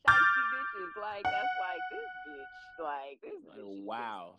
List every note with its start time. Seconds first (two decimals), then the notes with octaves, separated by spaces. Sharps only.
0.08 D6 F6 G6 A6
1.25 F#5